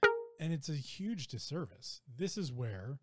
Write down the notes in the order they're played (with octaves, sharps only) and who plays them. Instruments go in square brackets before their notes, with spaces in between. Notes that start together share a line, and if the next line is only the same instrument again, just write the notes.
[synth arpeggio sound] G#4 A#4